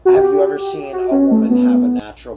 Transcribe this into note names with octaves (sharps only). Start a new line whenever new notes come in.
F#4
G4
F#4
C#4
A3
B3